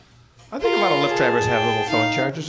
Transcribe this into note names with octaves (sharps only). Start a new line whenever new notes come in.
F4 A#4
G#4 A5
G5
D#4 F5